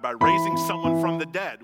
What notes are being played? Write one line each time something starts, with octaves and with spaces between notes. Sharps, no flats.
E3 B5
E3
E3